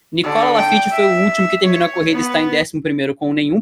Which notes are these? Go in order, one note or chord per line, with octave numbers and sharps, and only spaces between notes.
D3
G5
E5
C#5
B3